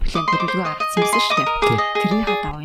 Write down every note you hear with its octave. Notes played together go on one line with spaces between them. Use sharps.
D#5 D6
C5 C6
D6
C5
D#5
D#5
G#4 D6
D#5 C6
D#5 D6
D#6
A#4
G#4 D6
D#5
G#4
D5
G#4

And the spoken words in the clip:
план төлөвлөгөө гаргацсан байсан шүү дээ. Тэрнийхээ дагуу